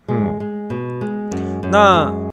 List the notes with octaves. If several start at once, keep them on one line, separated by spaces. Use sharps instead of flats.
G#3
G#3
B2
G#3
F#2
F#2
G#3